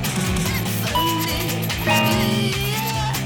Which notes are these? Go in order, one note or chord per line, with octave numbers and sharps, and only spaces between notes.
F#3
B5
A2 D#5 G#5 A#5